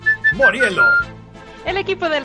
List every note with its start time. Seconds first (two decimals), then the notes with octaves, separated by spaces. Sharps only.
0.06 A6
0.24 A6
0.42 G6
0.60 F#6
0.78 F6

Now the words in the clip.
¡Morielo! El equipo del